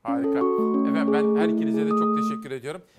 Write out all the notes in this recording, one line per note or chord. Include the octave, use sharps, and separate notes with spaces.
C#4
A4
F#4 C#6
A3
C#4
A3
G#4
A3
E4
A3
G#4
A3 D#6